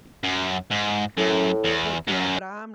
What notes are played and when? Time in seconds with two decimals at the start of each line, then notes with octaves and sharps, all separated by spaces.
0.24 F#2
0.70 G#2
1.17 F#2 A2
1.64 E2
2.07 G#2
2.11 F#2